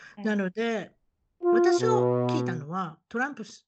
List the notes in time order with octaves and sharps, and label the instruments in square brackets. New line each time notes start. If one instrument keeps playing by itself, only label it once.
[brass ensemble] F4
B2